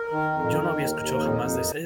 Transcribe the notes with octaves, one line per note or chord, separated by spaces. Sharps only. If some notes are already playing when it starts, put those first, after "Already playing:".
Already playing: A#4
D#3
F2
D#3 A#4
D#2
D#2
F2 D#4
F2